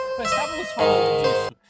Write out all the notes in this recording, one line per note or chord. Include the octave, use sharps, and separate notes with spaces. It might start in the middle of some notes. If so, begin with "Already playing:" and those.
Already playing: C5
E5
D#5
G#2 D#3
C5